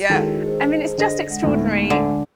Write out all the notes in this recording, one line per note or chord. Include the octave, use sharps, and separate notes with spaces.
D#3 G#3 E4 F#4 A4 C#5
G#4 C5
D3 D#5 A#6
G#3 F#5
D2 A2 G#3 B3 D#4
D3 G#3 G#5